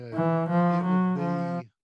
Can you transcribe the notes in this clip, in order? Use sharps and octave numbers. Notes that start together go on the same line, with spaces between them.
E3
F3
F#3
F3